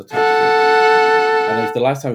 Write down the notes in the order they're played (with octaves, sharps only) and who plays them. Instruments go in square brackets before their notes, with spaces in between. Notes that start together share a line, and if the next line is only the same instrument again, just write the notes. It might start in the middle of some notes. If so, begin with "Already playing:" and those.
[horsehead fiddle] A4 F#5